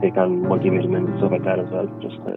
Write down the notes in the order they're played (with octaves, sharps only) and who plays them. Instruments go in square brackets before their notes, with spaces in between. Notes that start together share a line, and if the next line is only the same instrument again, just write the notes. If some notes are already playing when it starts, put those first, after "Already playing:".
Already playing: [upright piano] G#2 B2 D#3
A#2 C#3
D#3
A#2 C#3
E3
G3
C#3 E3